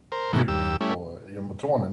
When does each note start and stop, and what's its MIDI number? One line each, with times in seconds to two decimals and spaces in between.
0.12 0.32 70
0.12 0.32 72
0.33 0.42 44
0.33 0.42 47
0.33 0.42 51
0.33 0.42 52
0.33 0.42 57
0.48 0.77 39
0.48 0.77 67
0.48 0.77 88
0.81 0.94 55
0.81 0.94 57
0.81 0.94 61
0.81 0.94 64